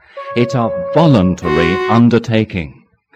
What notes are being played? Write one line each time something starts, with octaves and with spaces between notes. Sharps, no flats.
C#5
F#4 C6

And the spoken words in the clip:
It's a voluntary undertaking.